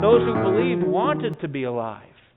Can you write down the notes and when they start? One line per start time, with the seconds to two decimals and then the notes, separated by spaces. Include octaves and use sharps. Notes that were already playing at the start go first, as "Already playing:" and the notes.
Already playing: E2
0.12 B2
0.35 A2
0.58 F3
0.81 F#3
1.04 D#3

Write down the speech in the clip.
Those who believed wanted to be alive.